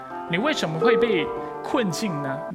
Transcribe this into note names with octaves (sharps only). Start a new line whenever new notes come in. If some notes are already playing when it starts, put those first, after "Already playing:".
Already playing: C3 C4
F3
C3
C4
C3
D4 A#4
D3
G3
D3
D4
D3
E4
G4
A3